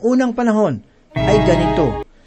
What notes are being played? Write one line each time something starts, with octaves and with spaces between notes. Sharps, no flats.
A1 C3 D#3 G3 D#4 G#4 E5 C#6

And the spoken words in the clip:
unang panahon ay ganito,